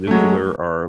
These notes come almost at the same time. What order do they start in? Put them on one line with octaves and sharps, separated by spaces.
A3 F#3 G#3